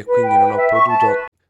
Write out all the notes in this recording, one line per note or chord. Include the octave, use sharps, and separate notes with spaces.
B4
G5
B4
E5
C#6
A5
B4